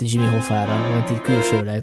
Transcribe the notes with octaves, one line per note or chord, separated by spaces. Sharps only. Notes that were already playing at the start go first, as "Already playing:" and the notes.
C4 G#5
F3 C4 D#4 E4 C#5 D5
F3
E4 F4 A#4 C5 F5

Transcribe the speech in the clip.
egy Jimmy Hoffára, majd így külsőleg.